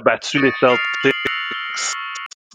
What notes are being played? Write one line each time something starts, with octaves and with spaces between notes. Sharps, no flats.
C#6 D#6 A6 A#6 C#7 D7
F6 C7 F7
F#7
E6 F#6 A#6 C#7 D7 F7
E6 G7
C#6